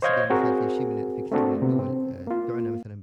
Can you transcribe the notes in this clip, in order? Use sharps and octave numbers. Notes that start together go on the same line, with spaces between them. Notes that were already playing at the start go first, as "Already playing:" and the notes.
C5 C#5 D#5 F5 G6 G#6
C4 F#4 G#4 A#4
A3 A#3 C4 D4 F#4 A4
C3 B3
C4
A#3 F4